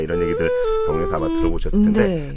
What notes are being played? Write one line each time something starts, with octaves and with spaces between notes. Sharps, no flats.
A4
B4
A4
G4
E4